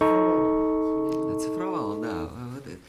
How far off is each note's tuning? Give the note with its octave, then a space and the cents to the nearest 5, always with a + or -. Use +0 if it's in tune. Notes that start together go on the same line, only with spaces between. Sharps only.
D#4 +20 A4 +0 C#6 +0